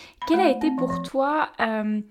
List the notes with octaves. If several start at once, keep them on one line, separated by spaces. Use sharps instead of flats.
B5
A3
C4
F3
F3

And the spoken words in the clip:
quelle a été pour toi